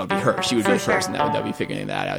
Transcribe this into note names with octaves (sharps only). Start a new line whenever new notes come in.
G3
F#3
G3
F#3
D3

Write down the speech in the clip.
would be her. She would be the sure. person that would that would be figuring that out.